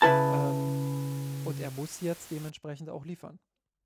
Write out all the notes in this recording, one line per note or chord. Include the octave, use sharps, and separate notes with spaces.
C#3 E4 B4 A5